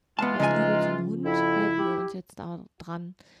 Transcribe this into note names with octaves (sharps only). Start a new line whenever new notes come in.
E3 G#3 B3 F4 A5
C#3 F3 D#4 G#5
F2 E4
G4